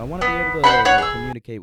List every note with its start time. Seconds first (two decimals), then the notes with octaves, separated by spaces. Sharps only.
0.21 B3
0.64 C5 D5 F#5 B5
0.85 C#5 F#5
0.98 G#4 E6